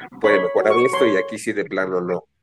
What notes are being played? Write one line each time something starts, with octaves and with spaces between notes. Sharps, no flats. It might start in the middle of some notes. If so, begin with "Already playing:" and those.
C#5 B5
F#4
C#6
C#5 C6